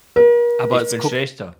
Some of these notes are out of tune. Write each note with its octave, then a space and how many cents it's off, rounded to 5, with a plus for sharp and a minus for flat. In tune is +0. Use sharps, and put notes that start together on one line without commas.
A#4 +40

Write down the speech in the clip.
aber ich es bin guckt, schlechter.